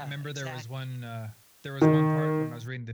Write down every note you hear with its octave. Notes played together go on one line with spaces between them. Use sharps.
D#3